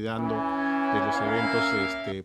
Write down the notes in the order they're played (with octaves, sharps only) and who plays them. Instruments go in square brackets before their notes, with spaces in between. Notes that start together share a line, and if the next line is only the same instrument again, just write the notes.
[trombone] E3 [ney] C#4
[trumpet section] A#3 E5 F5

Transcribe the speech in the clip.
dando de los eventos este,